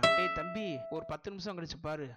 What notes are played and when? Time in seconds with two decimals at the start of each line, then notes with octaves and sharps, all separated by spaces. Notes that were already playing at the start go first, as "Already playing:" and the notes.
0.03 E5